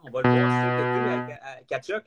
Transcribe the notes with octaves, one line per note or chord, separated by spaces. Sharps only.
B2